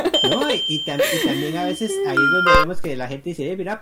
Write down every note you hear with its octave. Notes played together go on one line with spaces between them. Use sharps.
G7
F6
C5 D#6